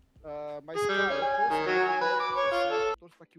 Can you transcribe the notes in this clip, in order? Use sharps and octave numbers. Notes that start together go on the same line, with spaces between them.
G#4
G3
C#4
G#5
D#3
F#3
G#5
B4
D6
C#5
F4
A4